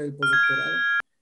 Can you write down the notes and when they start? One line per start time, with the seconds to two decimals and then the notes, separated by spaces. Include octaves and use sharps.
0.23 F6
0.33 G#6
0.43 D7